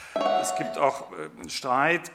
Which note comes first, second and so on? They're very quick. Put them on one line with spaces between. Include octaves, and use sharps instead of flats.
E5 C#5 F#5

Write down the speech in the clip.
Es gibt auch äh, Streit.